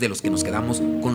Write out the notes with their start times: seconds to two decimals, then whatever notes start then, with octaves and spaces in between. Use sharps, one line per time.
0.24 F2 D#3 A#3 D#4
0.80 D#4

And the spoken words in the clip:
de los que nos quedamos con